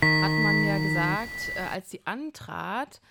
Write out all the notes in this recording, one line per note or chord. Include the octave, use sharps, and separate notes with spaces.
D#3 B6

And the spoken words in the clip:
hat man ja gesagt, äh, als sie antrat,